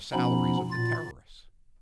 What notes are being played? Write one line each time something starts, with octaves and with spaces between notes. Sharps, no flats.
B2 F3 B3 C#4 D#4 B5
A#2 F4 A6